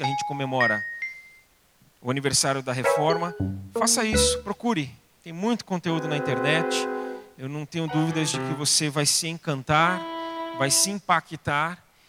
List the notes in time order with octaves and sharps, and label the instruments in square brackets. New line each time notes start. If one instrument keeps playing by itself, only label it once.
[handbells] G#5
A#6
C7
[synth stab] A#4 B4 C#5 E5 G5 G#5
G#4 F#6
G2
A#3
D2 B4 E6
[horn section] G#3 C4 F#4 G#4 B4 C5
[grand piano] B4 F#5 A#5
E3 F3
[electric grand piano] C3 [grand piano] G4 A6
[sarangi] E4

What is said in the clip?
a gente comemora o aniversário da reforma, faça isso, procure. Tem muito conteúdo na internet. Eu não tenho dúvidas de que você vai se encantar, vai se impactar